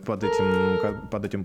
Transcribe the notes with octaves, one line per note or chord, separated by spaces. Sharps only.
A4 A#4